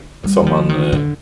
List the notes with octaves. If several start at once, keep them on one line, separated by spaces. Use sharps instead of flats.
G3
F3
D#3
D3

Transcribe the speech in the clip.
som man eh,